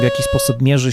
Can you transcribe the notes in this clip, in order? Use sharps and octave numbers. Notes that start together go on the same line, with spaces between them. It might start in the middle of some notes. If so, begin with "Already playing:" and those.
Already playing: C#5